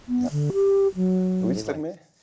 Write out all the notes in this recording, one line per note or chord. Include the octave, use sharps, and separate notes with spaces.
B3
D3
G4
F#3